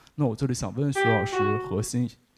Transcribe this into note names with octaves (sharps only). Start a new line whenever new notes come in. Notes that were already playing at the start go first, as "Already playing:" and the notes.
G4
F#4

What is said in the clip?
那我这里想问徐老师核心